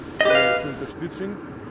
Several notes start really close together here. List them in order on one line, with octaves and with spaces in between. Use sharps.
D#5 G4 B4 F5